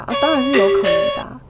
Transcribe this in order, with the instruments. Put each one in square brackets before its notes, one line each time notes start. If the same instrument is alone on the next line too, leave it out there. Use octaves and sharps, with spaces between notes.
[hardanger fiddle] C#5
[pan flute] G4
[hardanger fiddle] C#5 [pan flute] D5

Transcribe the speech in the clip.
啊，当然是有可能的。